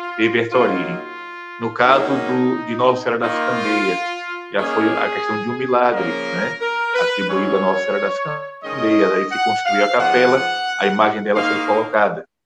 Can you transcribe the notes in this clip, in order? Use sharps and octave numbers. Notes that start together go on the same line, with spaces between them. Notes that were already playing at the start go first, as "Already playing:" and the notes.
Already playing: F4
C#3 F#3 A#3 D#4 F4
F4
G#2 F#3 A#3 C#4 D#4
D#3 A#3 D#4 F4
D#3 A#3 C#4 G#4
C#3 F3 A#3 C#4 A#4
A#4
B4
G#2 F#3 C#4 C#5
D#3 G#3 C#4 D#5
F#5
F5
G#2 F3 B3 F#5
G#2 D#3 A#3 D#4 F5